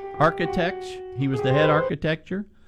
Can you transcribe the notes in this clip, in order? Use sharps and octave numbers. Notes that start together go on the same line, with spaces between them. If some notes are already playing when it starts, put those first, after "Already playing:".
Already playing: G4
G4
G4
F#4
G#4
G4
C5
B4
C5